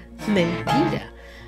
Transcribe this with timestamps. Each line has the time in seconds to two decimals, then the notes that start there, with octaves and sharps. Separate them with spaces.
0.19 F2 D#3 F3
0.37 A#2 D3 E4 A4
0.67 C#2 A2 D3 D#3 G#3 G#4 A4 F5